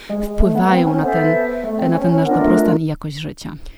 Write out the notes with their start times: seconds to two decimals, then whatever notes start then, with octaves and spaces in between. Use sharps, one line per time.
0.09 G#3
0.40 A3
0.55 B3
0.70 C4
0.86 C#4
1.01 B3 A4 C5 E5
1.63 A3
1.78 C4
1.94 C#4
2.09 C#4
2.25 B3 D4 F4 A#4 D#5
2.40 A3
2.56 A3